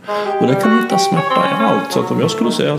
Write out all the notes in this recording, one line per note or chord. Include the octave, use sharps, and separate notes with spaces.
G#3
G4
G3
F#4
G4
C#5
C4
C#4
C#4
F#3
A3
D#3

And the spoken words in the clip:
Och det kan hitta smärta i allt. Så att om jag skulle säga